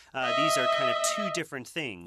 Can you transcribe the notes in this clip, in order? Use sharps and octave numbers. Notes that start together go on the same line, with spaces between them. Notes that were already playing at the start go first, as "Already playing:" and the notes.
D#5 E5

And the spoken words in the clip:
Uh, these are kind of two different things.